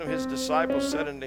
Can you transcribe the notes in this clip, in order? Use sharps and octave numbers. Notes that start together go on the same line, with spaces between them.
C4
C4
C#4
D4